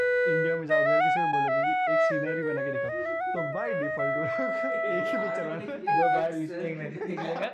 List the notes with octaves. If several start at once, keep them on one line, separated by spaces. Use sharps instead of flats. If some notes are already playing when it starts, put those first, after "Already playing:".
Already playing: B4
D#5
E5
F#5
G#5
G#5
E5
F#5
E5
C#5
B4
A#4
C#5
C#5
D#5
E5
F#5
E5
D#5
C#5
D#5
E5
G#5
F#5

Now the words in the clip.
इंडिया में जाओगे और किसी को बोलोगे कि एक सीनरी बना के दिखाओ तो बाय डिफ़ॉल्ट वो लोग एक ही पिक्चर बनाते दो बार एक नदी